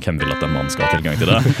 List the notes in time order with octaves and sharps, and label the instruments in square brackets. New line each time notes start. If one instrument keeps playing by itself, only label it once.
[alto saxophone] C4 [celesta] C6 G#6 A6
[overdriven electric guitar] D4 [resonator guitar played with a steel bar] B4 [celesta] A5 A#6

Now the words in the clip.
Hvem vil at den mannen skal ha tilgang til det?